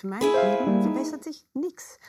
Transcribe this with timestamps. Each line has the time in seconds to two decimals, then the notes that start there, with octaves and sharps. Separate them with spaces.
0.21 E4 G#4 B4
0.34 C5 E5 F5
0.67 G3 A#3
0.85 D#4